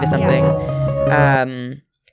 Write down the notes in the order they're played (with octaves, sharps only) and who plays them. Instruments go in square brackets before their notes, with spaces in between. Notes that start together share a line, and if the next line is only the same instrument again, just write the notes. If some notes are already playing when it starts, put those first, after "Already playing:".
Already playing: [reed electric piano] F#2 D#3 F#5 G#5
F#2 C#5
B4
D#3 C#5
C#2 D#5
C#3 D#5
C#2 C#5
C#3 D#5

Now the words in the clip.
to account, yeah. something. Um